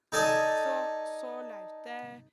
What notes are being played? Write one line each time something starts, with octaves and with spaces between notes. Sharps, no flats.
D#4 A4 D5 G#5 A5 D#6